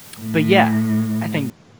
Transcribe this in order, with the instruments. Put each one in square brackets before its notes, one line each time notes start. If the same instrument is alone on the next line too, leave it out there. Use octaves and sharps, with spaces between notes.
[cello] A2